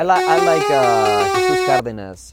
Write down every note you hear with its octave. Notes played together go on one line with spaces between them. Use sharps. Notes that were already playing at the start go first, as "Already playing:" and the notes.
F#4
G4
G#4
G4
G#4
G4
F#4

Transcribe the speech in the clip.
I like I like uh, Jesus Cardenas.